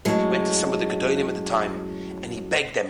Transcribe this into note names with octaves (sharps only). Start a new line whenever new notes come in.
F#2 A2 F#3 G#3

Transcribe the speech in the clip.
he went to some of the Gedolim at the time, and he begged them.